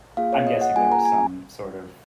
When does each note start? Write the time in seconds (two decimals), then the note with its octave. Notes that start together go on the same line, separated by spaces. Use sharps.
0.17 A#3 F4 G#4 F5
0.33 C#5
0.47 D#5
0.61 F#5
0.76 A#3 F4 G#4 G#5
0.92 A#5
1.05 G#5